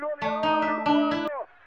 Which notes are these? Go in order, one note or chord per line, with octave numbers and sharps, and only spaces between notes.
A3
D#4
E5
D4
E4